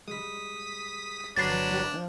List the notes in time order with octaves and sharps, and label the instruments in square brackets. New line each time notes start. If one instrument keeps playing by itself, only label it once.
[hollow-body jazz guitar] G3 G#3 [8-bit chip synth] D#6 B6
[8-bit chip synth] G1 F#3 B4 [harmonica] D4 [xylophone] A6 C7